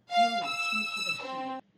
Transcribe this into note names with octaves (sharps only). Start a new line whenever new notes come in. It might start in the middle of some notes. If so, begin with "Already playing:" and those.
F5
E6
E6
C4